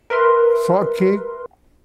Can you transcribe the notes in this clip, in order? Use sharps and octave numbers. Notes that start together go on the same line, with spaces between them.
A#4 B4 E5 C6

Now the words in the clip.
Só que,